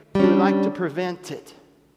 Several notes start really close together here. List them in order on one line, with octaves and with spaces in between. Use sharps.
G3 C#4 D4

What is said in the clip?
He would like to prevent it.